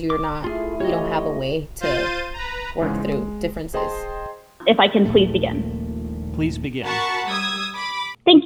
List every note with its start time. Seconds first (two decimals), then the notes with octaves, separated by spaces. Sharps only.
0.10 D6
0.44 A3 E4 F4 G#4
0.80 F4 G4 C#5 D#5
1.80 F4 C5 G6 A6 D#7
2.33 B4 A#5
2.81 G#2 C#3 E3 G#3
3.00 G#3
3.74 G#4 C5 D#5 G5 A5 C6
5.05 D#1 A#1 A#2 A3
6.83 F#4 A#4 F#5 A5 B5 C#6
7.28 G3 D#6 E6 G#6
7.75 B5 D6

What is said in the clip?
you're not you don't have a way to work through differences If I can please begin. Please begin. Thank